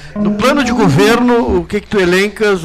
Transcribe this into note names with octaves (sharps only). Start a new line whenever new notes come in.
G#3
A3
B3
B3
C#4
C#4
A3
B3